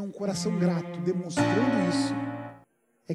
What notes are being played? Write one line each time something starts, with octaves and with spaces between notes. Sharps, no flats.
F3
A#1 C#4 D4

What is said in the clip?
um coração grato, demonstrando isso, é